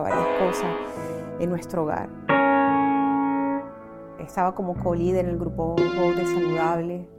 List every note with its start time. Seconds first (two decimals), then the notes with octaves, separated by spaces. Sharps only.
0.10 E2 G#2 C4 B4 D#5 E5 G5
2.29 C#4 A#4 C#5
4.75 B1 G3
5.77 E3 C4 F4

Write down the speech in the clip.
varias cosas en nuestro hogar. Estaba como co-líder en el grupo Go de Saludable,